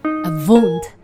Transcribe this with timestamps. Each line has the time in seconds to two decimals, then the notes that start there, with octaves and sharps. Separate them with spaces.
0.05 D#4
0.55 A#4 G#5